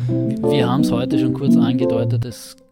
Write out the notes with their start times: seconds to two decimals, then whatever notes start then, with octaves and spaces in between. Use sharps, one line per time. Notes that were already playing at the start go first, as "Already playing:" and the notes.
Already playing: B2
0.09 G3 C4 E4
0.26 A3
0.43 C#4 F4 A4 D5
0.61 F#3
0.78 B3 D#4
0.95 C4
1.12 D#4 G4
1.29 C3
1.46 F3 A#3 C#4 E4
1.63 C4
1.80 F4 A4 C5
1.98 A#2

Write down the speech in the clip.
Wir haben es heute schon kurz angedeutet, es